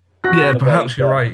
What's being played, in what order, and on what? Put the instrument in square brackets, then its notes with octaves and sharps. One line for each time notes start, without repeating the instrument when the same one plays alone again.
[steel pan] F#4 [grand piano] F#6 A#6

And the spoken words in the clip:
yeah. Perhaps you're right.